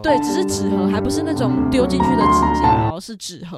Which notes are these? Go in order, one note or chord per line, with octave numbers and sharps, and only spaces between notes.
D3 A5
G3
G2
G3
G2
D3
C3
D2
F#3
D2 A#5
D2 C6
D2 A#5
A2 A5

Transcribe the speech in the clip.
对，只是纸盒，还不是那种丢进去的指甲哦，是纸盒。